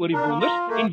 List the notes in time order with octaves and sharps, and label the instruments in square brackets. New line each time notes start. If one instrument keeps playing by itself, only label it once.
[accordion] D4 [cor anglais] A#4
[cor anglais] A#3
[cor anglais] F4 [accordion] A#5
[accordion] A3 A#3